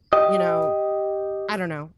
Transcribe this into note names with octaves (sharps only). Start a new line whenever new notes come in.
G4 D#5